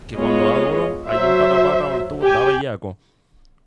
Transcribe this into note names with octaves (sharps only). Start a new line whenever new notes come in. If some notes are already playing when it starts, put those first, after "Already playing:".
G#3 B3 F4 G#4 C#5 D#5
F#3 F#4 C5 E5
G4 G5 G#5